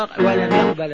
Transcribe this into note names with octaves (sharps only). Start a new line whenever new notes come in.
A#2 F#3 A#3
C#3 F#3 G#3 A#3 G#4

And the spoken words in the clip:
ولم يقبل